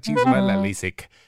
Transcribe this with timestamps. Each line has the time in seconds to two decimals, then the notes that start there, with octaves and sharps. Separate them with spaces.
0.07 A3
0.16 B4
0.25 C4
0.34 G3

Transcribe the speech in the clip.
ching su madre, la ley seca.